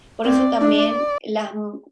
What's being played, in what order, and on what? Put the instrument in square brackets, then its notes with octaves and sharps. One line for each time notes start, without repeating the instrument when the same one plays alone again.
[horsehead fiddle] C4 [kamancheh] D5
[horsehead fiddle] D4 [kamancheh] D5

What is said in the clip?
Por eso también las